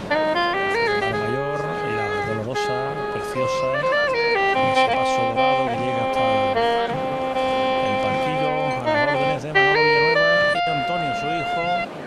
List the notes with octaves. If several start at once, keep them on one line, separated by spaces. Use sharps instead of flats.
D4
D#4
F4
G4
A#4
G#4
G4
G#4
G#4
G#4
C5
D5
C5
D5
C5
A#4
G4
C4
C4
A#3
C4
C4
A#3
C4
C4
A#3
A#3
C4
C4
D#4
D4
D4
C4
G4
A#4
D5
F5